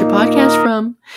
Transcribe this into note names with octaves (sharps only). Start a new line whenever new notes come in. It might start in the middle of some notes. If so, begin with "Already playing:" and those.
Already playing: A#2 A#3 D#4
A#4 D#5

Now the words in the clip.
your podcast from,